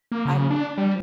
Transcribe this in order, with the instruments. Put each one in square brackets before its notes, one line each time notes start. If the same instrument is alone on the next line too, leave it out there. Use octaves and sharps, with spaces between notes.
[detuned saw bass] A#3
C#3
D4
G3